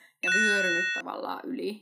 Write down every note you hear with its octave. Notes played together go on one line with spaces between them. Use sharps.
F#6 A#6 E7